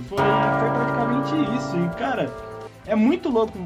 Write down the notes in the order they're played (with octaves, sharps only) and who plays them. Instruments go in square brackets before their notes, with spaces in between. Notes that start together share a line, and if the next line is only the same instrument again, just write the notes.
[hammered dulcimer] A2 G3 A#3 [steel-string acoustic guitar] C#3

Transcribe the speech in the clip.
Foi, foi praticamente isso. E, cara, é muito louco.